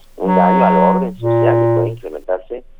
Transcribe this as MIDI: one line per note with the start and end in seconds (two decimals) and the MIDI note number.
0.24 1.12 54
1.19 1.93 46